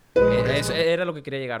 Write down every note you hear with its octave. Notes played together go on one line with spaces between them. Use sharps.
A#1 G#3 B4